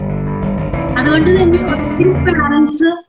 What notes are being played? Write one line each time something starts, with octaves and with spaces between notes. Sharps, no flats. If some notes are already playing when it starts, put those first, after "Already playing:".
Already playing: G1 G3
D3
G2
G1
G1
F1 E3
F1
E3
C#3
E2 G3
F1 A#3
F1 A#3
E1 C#4
D4
E1
D4
C#3 C#4
E2 A#3
E1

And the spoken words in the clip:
അതുകൊണ്ട് തന്നെ ഒത്തിരി പാരന്റ്സ്